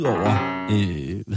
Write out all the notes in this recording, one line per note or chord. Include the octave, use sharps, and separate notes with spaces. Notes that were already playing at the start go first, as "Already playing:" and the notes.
F2
E2
C3
F#2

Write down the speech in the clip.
over, øh, hvad